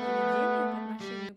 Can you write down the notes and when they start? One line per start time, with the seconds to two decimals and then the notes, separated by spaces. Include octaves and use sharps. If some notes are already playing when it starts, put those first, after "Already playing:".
Already playing: A3 B3
1.01 G3